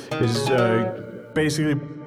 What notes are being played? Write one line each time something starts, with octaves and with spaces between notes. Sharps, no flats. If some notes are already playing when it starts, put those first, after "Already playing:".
D#3
B3
C#3
E3
F#3